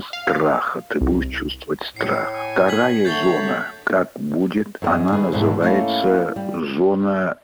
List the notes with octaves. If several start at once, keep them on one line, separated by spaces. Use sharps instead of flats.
F5
C2
A2 C7 C#7
G#5
G#6 B6 F#7
D3 F#3 A3 C#5 G6 A6 C7
F#2 A#4 D#5
D#3 G#4 B4
E2 G#2 B2 E3 G3 A4
A3 A#3 C#4 D#4 E4 F5
G3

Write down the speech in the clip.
страха. Ты будешь чувствовать страх. Вторая зона, как будет, она называется зона